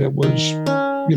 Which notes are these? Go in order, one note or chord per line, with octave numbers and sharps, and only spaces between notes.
D#3
C#4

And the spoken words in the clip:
it was, you